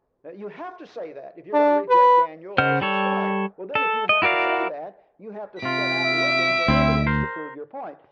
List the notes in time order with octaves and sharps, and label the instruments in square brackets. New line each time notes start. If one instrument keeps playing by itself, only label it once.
[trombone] D4
B4
[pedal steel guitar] C#3 C5 F#5 F6
G3 A4 C#5
A4
D#5
E4 F#4 A#4 D5 F5
[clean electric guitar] C3 F4 [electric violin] B6 D7
[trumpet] E5
[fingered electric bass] D2 [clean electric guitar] C4 E4
[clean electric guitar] A#4 C5